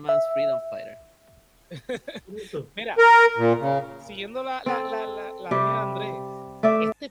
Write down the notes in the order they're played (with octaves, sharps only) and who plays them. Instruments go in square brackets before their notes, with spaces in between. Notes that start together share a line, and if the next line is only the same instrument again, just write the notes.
[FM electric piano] E5
[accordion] A#4
A#2
C#3
[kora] C4 A4
C3 G3 G4
A3 A4 D5 E5